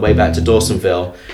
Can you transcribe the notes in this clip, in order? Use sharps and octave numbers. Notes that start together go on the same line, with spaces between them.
E2 B2 B3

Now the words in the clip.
way back to Dawsonville,